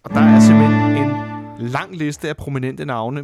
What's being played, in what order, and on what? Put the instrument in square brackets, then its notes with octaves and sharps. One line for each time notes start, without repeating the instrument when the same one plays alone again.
[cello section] A2 A3 D4